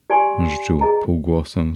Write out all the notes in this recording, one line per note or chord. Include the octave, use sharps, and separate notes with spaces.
G4 D5 G#5 C6
G#4 D#5 A#5